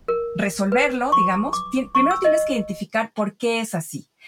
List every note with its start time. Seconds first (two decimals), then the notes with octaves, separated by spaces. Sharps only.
0.08 A#4
0.72 B4
1.12 C#6
1.53 D6
1.95 C#6
2.11 E6
2.24 D#5